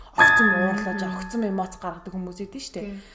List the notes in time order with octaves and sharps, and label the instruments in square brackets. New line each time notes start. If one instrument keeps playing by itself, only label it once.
[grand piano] A5 D#6 G#6 A6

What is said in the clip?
огцом уурлаж огцом эмоц гаргадаг хүмүүс идэв штэ.